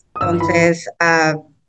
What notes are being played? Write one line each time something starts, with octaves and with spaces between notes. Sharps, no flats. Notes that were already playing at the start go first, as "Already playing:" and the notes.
D#6
G1 E6
E3 B5